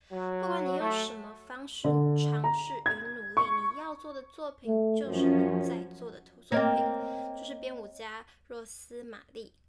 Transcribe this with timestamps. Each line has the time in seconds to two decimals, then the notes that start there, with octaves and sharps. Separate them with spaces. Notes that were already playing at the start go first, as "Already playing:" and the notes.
0.10 F#3
0.79 A3
1.84 D3
2.44 A#5
2.86 G#6
3.37 C#6
4.67 A3
5.06 F#2 F3 C#4
6.52 A#3 C4 C#5 D#5